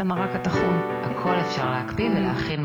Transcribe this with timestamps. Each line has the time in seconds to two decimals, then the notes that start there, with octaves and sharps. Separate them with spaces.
0.16 B2
0.53 G3 D4 F#4 A4
0.90 B2
1.26 G3 D4 F#4 A4
1.63 A2
2.00 E3 G3
2.36 A2